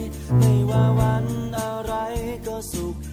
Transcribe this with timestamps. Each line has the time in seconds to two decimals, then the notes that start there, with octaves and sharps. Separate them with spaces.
0.29 B1 B2
0.71 B1 B2